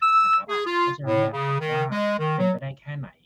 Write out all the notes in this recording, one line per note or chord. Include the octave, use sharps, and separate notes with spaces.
E6
G#4
F4
A2
C#3
D#3
G#3
D#3
F#3